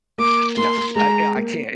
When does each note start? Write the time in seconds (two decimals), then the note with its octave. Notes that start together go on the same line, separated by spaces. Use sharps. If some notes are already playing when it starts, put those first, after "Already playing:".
0.18 A#3 D6
0.57 A#3 C6
0.77 A#3
0.96 G#3 A#5
1.35 A#3